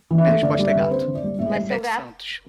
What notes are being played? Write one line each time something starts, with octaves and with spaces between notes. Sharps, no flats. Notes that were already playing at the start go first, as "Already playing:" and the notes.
E3
E5
A3
D3 D5
G3 D5
E5
D3 B4
C4 C5
D3
D5
G3
A2 E5
G3